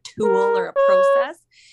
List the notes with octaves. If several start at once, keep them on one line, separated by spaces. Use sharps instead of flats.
A#4
C#5